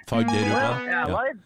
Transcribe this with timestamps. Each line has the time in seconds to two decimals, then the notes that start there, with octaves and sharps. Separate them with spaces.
0.14 A#3
0.28 G#5
0.42 B3
0.71 B3